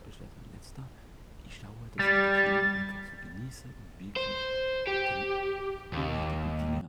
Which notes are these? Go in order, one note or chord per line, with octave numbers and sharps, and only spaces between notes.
G3 A6
C5
G4
D#2